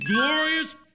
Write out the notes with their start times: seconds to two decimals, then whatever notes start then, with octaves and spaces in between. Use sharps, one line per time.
0.01 E7
0.06 G#6
0.10 G6
0.15 C#6
0.19 F6